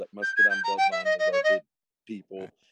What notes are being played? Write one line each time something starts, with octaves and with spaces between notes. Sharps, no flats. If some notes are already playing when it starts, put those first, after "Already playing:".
G6
G#6
G6
A#5
G5
E5
D#5
D#5
C#5
D#5